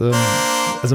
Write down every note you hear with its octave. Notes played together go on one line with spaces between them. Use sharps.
A#3 D4 C5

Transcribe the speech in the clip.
ähm, also